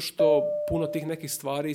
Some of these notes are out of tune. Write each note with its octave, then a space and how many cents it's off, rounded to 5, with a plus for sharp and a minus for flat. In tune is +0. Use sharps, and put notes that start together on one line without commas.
D5 +20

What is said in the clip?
što puno tih nekih stvari